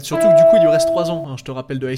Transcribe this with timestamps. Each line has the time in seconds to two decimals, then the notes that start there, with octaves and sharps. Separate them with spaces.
0.13 E4